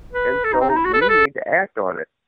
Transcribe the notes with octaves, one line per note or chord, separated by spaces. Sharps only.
B4
A4
D#4
C4
D#4
E4
F#4
A4
B4
A4